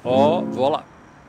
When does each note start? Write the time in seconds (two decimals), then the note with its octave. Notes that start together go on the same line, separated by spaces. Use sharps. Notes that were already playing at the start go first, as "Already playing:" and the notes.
0.05 F3
0.09 C#3
0.13 A2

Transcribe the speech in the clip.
Oh, vou lá.